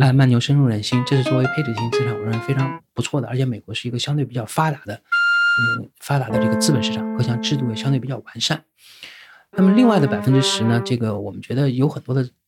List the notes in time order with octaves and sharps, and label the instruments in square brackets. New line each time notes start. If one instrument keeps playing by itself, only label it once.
[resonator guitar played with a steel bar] B3
G#4
D#4
F5
A#5
G#4
F4
E3
[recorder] F6
[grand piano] A3 C5
[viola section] G#3
G3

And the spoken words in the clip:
哎，慢牛深入人心，这是作为配置型资产，我认为非常不错的。而且美国是一个相对比较发达的，这个发达的这个资本市场，各项制度也相对比较完善。那么另外的百分之十呢，这个我们觉得有很多的